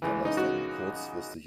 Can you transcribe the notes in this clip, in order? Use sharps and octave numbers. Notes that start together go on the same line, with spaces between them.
C#2 C#3 E3
D#4
F#4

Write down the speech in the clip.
damals dann kurzfristig